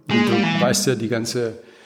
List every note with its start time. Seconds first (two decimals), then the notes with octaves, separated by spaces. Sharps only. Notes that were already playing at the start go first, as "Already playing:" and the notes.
0.11 G#3 A#3
0.27 G3
0.32 G#3
0.43 E3
0.55 G3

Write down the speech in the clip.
Und du weißt ja, die ganze